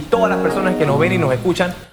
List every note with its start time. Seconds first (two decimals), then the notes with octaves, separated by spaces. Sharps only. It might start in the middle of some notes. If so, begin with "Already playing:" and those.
0.12 F#3 C#4 F#4 A#4 C#5
0.49 B3 D#4 G#4 D#5
0.85 A#2 G#3 B3 F#4